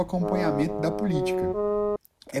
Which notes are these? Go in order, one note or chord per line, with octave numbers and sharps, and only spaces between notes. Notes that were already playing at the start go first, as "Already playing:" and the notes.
G#2
G#2
F#3
G#3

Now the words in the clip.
acompanhamento da política. É